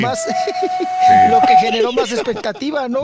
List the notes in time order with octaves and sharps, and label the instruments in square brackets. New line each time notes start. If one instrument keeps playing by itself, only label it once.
[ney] E5
F#5
F#5